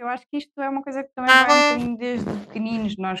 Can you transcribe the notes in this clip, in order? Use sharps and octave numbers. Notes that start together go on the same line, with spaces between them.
C4
D4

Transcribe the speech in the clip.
Eu acho que isto é uma coisa que também vai um bocadinho desde pequeninos, nós